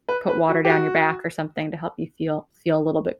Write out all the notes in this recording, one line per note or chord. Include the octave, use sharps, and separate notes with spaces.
B4
B4
F#4
G4
F#4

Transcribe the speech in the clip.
put water down your back or something to help you feel feel a little bit